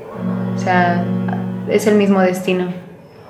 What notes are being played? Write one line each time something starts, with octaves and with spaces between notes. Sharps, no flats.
A#2 F#3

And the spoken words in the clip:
O sea, es el mismo destino.